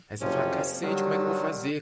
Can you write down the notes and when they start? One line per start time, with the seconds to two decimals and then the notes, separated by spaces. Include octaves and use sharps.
0.21 F#1 C3 F3 C#4
0.82 D3 D#3 F#3 G3